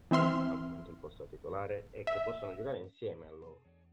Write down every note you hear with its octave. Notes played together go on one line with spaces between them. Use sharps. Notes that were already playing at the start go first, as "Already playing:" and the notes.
E3 C4 E5 C6 F6
E5